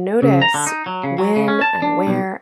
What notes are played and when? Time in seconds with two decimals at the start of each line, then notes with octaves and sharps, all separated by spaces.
0.22 C#3
0.42 A#5
0.54 D3
0.67 D#4
0.86 F#3
1.04 C#3
1.18 F#3
1.36 C#3
1.48 C#4
1.61 A5
1.82 D4
2.07 B1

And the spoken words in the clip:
notice when and where